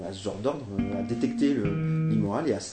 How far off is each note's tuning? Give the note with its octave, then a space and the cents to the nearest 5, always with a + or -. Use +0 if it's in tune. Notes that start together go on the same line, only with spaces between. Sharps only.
A#3 +20
D#3 +35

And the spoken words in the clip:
d'ordre, à détecter l'immoral et,